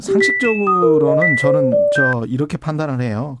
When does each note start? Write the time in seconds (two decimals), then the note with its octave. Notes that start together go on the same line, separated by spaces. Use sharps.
0.08 G4
0.20 B6
0.45 E7
0.67 D#6
0.82 A#4
1.07 D#5
1.22 B6
1.44 C5
1.72 D5
1.96 G6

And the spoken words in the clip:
상식적으로는 저는 저 이렇게 판단을 해요.